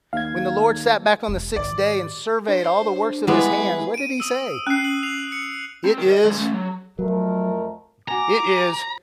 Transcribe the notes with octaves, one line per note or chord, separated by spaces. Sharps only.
D#2 F5 G#6
E1
G#2 D#3 D5
D4 C5
G3 G#3 B3 E4 G#4 B4
D7 D#7
D#6 E6
C#4 F#6 C7
F#7
C7 F7
C#7
C4
A#4 G5
D#5
D#2 G#3
A3 C#4
F#3
F2 F#3 A3 A#4
F#4 G#5 A#5 D6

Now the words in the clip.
When the Lord sat back on the sixth day and surveyed all the works of his hands, what did he say? It is it is